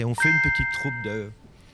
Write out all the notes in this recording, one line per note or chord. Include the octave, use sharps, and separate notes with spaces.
A#5 G6 C7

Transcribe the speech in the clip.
Et on fait une petite troupe de,